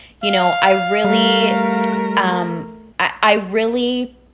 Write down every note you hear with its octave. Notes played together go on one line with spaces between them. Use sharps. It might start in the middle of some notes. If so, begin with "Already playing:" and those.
F5
G3 A3 A#4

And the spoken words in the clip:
you know, I really, um, I, I really